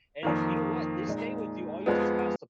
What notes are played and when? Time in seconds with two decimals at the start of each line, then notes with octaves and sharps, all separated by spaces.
0.23 F2 D#3 A#3
1.06 A#2 G#3 D#4
1.86 F2 F3 G#3 B3